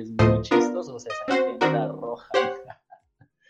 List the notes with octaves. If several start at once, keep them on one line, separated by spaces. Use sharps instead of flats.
D2 A2 F3 A3 C5 D#5
B3 D4 F4 A#4
D#5
C4 C#4 F#4 C5
D#3 C4 D4 F#4 A#4
G4 C5 C#5 F#5